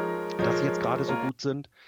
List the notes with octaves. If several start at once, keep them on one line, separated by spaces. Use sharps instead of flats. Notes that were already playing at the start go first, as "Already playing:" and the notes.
Already playing: F3 G#3 D#4 A#4 C#5
F3 G#3 D#4 A#4 C#5
A#3 F4 A#4 C#5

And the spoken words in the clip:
dass sie jetzt gerade so gut sind.